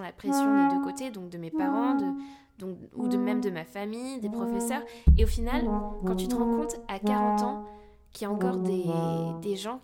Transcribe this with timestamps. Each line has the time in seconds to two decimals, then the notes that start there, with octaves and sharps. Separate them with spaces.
0.25 C#4
1.52 D#4
1.61 C#4
2.96 B3
4.20 G#3
4.32 A#3
5.50 B3
5.59 A#3
5.67 G#3
6.01 F#3
6.26 B3
6.35 A#3
7.02 G#3
8.28 G#3
8.38 F#3
8.60 F#3
8.83 E3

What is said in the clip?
la pression des deux côtés, donc de mes parents, de, donc, ou de même de ma famille, des professeurs. Et au final, quand tu te rends compte à 40 ans qu'il y a encore des, des gens